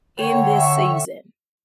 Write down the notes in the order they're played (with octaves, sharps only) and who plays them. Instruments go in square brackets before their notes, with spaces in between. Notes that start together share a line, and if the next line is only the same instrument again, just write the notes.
[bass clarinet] D3 [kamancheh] C#5 [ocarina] G5
[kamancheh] E5 C#6